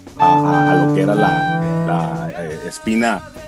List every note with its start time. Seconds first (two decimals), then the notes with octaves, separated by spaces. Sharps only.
0.20 D3 A5
0.52 G5
1.16 E3 G5
1.48 E3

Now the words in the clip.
a, a- a lo que era la, la, eh, espina